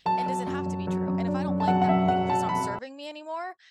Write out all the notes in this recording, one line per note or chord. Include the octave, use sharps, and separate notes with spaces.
F#3 A5
F#3
F#2
F#2
F#3
F#2
D4
F#2
A5
F#3 F#5
F#5
F#2 E5
F#3 F#5
F#3 A5
F#3 B5